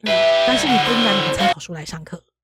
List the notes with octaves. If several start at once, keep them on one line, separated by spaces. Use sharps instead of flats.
G4 B4 E5
C2
A2 D3 F#5
C5
F2 F#4 F5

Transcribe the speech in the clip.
嗯，但是你不应该拿参考书来上课。